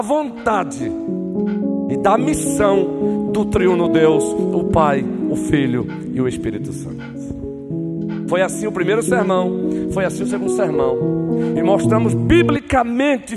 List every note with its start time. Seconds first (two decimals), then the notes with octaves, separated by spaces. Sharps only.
0.24 A#3
0.52 C#4
0.80 E4
1.08 F#3
1.35 G#3
1.62 C#4
1.90 G#4
2.18 D#3
2.46 C#4
2.73 G#4
3.01 G#3
3.28 G#3
3.56 A#3
3.83 E4
4.11 G#4
4.39 F#3
4.66 G#3
4.93 B3
5.21 D#4
5.49 D#3
5.76 F#3
6.04 B3
6.32 E4
6.59 C#3
6.86 A#3
7.14 C#4
7.42 G#4
7.70 E3
7.97 G#3
8.25 C#4
8.53 E4
8.80 D#3
9.08 F#3
9.35 A#3
9.63 D#4
9.90 D#3
10.18 B3
10.46 F#4
10.73 A#4
11.01 E3
11.29 A#3
11.56 E4
11.84 A#2
12.11 A#2
12.39 A#3